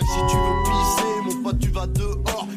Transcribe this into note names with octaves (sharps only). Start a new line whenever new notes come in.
A#5
C#4 F#4 B5
B3 E4 G4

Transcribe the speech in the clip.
Et si tu veux pisser, mon pote, tu vas dehors.